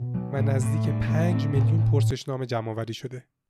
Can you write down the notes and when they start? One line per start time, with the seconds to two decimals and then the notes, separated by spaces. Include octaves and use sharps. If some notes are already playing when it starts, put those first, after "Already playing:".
Already playing: B2
0.14 F#3
0.37 A2
0.61 A2
0.84 G3
1.07 A2
1.31 C4
1.55 A2
1.77 A2